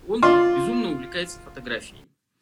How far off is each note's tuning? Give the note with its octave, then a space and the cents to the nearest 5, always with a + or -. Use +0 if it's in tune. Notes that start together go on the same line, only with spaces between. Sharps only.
F4 +0 D5 -5 C6 +10